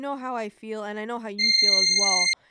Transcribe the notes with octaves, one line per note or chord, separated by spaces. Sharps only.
C7